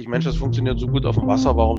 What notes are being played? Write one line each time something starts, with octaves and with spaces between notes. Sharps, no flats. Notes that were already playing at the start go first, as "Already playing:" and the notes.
E3
F1
A#2
G#1
C3
A2
C4
D2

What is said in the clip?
ich, Mensch, das funktioniert so gut auf dem Wasser, warum